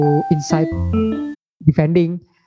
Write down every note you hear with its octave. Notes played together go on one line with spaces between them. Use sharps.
G5
E4
F2
A3
D4